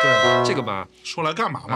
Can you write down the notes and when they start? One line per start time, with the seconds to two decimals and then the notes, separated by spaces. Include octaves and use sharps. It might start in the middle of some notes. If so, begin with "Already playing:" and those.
Already playing: C5 E5
0.24 B2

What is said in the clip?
对啊，这个嘛，说来干嘛嘛？